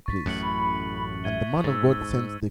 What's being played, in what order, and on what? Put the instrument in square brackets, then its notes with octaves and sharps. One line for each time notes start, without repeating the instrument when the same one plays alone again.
[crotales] C#6 A6 B6
[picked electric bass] A1 F#2 A2 [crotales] F#6 C#7 F#7
[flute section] B5
[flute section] E5 [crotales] G#6 D#7 G7
[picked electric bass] G#2 [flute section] E6 [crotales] A6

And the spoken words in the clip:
place. And the man of God sent the